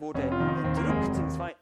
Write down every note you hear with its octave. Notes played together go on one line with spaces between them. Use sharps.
F1 C#4
F4
D#3
D#4
D#2 C4
A#3
F1 G#3
F#3
D#2